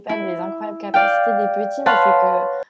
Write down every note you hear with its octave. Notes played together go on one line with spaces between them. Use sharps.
E4
D5 F5 G5
B4 C#5 F5 F#5 A5 C6